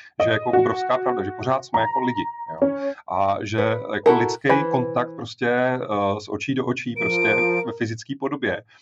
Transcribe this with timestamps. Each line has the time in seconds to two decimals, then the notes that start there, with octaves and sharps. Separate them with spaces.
0.20 D#5
0.53 F#4
1.74 A#5
2.62 C#4
3.58 B4
4.06 E4 F#4 A4 A#4
4.49 E3 B4 C5 G#5 B5
6.97 F3 A#4 D7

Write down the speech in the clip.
že jako obrovská pravda, že pořád jsme jako lidi, jo. A že jako lidský kontakt prostě uh, z očí do očí prostě ve fyzické podobě